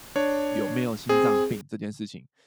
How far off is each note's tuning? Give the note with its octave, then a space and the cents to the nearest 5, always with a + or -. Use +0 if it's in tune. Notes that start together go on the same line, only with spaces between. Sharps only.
D4 +5 C#5 +0
C4 +0 G#4 +0